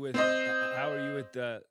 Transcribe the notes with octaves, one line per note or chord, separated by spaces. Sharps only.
C4 C5 D#5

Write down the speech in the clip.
with how are you with the